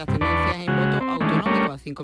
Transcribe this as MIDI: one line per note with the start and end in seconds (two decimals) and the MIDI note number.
0.08 0.16 43
0.08 0.16 48
0.21 0.52 40
0.21 0.52 62
0.21 0.52 71
0.21 0.52 74
0.21 0.52 81
0.21 0.52 85
0.68 0.99 49
0.68 0.99 56
0.68 0.99 66
1.01 1.17 60
1.21 1.40 51
1.21 1.40 52
1.21 1.40 56
1.21 1.40 57
1.21 1.40 61
1.21 1.40 62
1.46 1.67 55
1.46 1.67 57
1.46 1.67 61
1.46 1.67 62
1.46 1.67 70
1.46 1.67 73